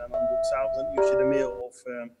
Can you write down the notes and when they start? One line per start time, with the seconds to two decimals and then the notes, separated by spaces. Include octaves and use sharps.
0.14 E5
0.97 G4 D5 A#5 F6